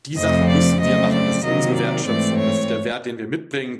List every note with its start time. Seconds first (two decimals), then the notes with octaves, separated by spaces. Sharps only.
0.17 F2 C3 F3 A3 C4 D#5
0.49 D5
0.80 C#3 F#3 A3 C4 D#5
1.13 D5
1.44 C3 D#3 F#3 A#3 D#5
1.76 D5
2.07 G#2 E3 A3 C4 D5
2.39 C#5